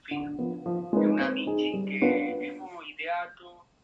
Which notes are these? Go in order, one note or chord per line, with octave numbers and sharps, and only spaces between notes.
D3
F3 B3
F3
G#3 C4 D#4 B4
C4
D#4 G#4
G3
B3 D4 F4 B4